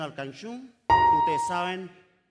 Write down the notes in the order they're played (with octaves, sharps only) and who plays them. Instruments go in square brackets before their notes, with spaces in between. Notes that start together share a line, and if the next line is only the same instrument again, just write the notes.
[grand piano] A#5